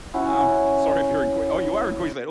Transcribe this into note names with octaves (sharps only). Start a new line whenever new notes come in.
C#4 E4 F#4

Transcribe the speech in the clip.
Um, sorry if you're in Queensland. Oh, you are in Queensland.